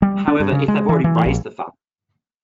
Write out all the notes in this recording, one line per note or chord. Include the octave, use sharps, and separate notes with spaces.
G3
D4
G2
C#3
G#3
E3
E3
A#1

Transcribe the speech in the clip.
However, if they've already raised the fund,